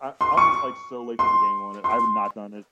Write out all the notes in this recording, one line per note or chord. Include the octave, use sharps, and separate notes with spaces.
C6
C#6
C6
C6